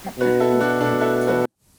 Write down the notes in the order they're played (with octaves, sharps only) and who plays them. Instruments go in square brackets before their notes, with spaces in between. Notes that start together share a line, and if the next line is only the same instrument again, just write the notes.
[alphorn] B2 [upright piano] F#4 B4
[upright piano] E4 A4
D4 F#4
A3 D4
E4 A4
F#4 B4